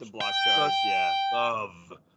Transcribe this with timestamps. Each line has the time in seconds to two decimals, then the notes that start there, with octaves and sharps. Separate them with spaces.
0.21 G5